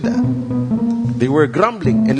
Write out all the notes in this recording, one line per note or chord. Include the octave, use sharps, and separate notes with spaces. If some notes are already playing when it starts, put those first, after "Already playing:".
A#3
B3
B2 C4
B3
A3
A#3
B2
B2 A3